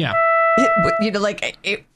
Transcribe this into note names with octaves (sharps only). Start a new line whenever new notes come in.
E5